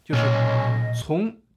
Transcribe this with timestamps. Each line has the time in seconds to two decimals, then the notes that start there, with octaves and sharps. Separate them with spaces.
0.13 B1 A#2 C#4 D#5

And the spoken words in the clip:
就是从